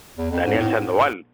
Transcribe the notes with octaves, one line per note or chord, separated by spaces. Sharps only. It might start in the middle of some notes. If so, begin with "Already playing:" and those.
E2
F2
G#2
A2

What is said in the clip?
Daniel Sandoval.